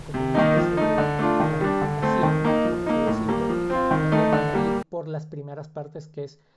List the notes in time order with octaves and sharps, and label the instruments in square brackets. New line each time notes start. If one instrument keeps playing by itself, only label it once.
[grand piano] C3
D#3 A#3 D#4
F3
A3 D#4
D3
A3 D4 F4
D#3
G3 D4
D3
A3 C4
D#3
A#3 D#4
F3
A#3 D#4
A2
G3 A#3
F3
C4 F4
D#3
A3 D#4
D3
G3 A#3